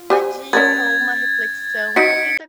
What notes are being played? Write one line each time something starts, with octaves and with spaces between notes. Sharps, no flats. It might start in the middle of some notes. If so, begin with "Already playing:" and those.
G4 C5 G#5
C#4 A#4 B4 G#6 A6
D#4 F#4 B6 C#7 D7